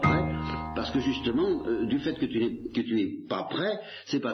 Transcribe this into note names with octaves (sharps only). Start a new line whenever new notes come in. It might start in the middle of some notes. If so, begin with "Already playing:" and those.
D#2 D#6 C7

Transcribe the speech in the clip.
prêt, parce que justement, euh, du fait que tu n'es que tu pas prêt, c'est pas